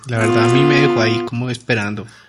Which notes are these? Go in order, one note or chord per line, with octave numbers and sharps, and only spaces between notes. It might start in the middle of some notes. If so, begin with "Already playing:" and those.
B3 F4